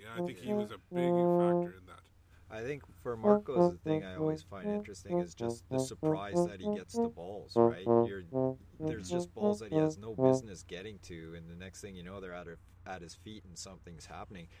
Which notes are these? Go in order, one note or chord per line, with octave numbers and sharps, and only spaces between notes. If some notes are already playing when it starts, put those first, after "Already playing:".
F3
G#3
F3
G#3
F3
D#3
D#3
G#3
F3
A#2
C3
D#3
F3
G#3
A#3
A#2
A#2
C3
D#3
F3
G#3
D#3
C3